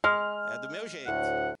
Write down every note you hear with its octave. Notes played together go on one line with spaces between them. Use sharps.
G#3 F6
D2 A2 F#5